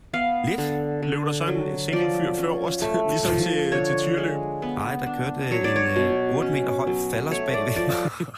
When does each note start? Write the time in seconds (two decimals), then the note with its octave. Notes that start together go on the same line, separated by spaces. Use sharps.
0.13 B3 F5
0.58 D3
1.03 D3
1.47 F#3
1.92 F3 D5
2.38 C#4
2.82 A3
3.27 F3
3.72 D3 C#5
4.17 G#3
4.62 B3
5.06 D4
5.51 F#3 C#5
5.64 D5
5.76 C#5
5.96 B2
6.42 C#4
6.87 F#3
7.31 A3 C#5
7.53 D5
7.76 F3 D5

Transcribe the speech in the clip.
lidt. Løb der så en single fyr først, ligesom til, til tyrløb? Nej, der kørte øh, en øh, 8 meter høj falders bagved